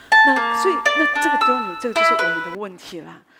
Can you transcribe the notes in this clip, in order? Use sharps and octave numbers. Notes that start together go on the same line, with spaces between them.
A5
A#3
D5
D4
E6
E4
B4